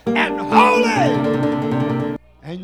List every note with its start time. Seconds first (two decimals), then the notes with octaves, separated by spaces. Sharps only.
0.06 G3 A#3
0.29 D4
0.51 A3 D4
0.74 A#3
0.96 C3 D4
1.06 D3
1.14 C3
1.19 A#3
1.24 D3
1.33 C3
1.41 D3 D4
1.52 C3
1.62 D3 A#3
1.71 C3
1.80 D3
1.86 C3 A#3
2.00 D3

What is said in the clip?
and holy. And